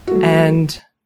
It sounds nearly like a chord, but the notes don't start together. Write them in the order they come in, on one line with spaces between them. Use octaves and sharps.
F#4 A3 F#3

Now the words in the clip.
And